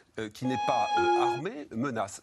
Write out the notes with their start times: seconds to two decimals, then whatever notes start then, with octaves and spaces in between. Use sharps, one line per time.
0.49 G#5
0.97 F4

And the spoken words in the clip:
euh, qui n'est pas euh, armée menace.